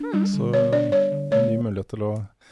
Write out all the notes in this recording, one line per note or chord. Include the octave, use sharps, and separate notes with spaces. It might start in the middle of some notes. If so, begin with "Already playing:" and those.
Already playing: D4
G3
D3
B3 C#5
D4 D5
G3 C#5
D3
A3 C#5